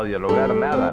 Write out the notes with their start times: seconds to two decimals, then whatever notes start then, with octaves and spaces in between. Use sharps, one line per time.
0.29 G3 A4
0.72 C4